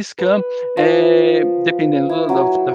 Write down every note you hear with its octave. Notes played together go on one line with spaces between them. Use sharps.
B4
F3
E4
F#3